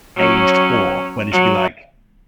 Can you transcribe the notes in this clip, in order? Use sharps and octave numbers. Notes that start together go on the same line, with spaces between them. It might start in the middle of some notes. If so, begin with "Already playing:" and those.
F#3 C#4
F#3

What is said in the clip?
Aged four, when it should be like,